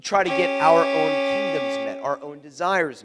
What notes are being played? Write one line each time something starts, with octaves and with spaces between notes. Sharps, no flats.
C#4 G4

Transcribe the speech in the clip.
try to get our own kingdoms met, our own desires